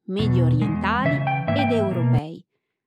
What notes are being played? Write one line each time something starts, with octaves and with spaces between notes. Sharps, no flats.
E2 B2
E2 C#3 G#3
C#3 E3 E5
G5
G#2 E3 A#3 E5
G5
E5
B2 A#3